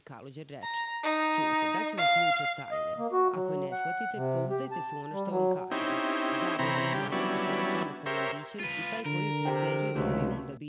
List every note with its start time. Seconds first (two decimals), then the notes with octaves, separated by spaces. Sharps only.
0.63 A#5
1.03 D#4
1.98 F5
2.71 D#5
2.98 A#3
3.12 F#4
3.35 F#3
3.72 F#5
4.16 C3
4.50 G4
4.71 A5
5.12 G3
5.30 F#3
5.71 C4 C#4 D#4 E4 G4
6.59 C3 E3 C4 C#5 A#5 B5
6.94 C#3 G3 G4
7.12 F#3 G3 B3 C#4 D4 E4
8.06 G4 A#4 C5 C#5 E5
8.60 F4 B4
9.06 D3 A#4
9.45 G4 C5 G5
9.95 C#2 C3 A3 F#4 A4